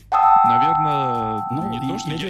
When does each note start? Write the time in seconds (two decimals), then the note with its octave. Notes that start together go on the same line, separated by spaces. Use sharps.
0.12 F#5 G5 A5 D#6 E6